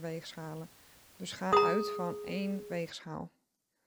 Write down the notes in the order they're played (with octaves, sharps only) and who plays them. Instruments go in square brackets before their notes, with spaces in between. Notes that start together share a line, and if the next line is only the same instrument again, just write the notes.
[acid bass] G#4 [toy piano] A#5 D#6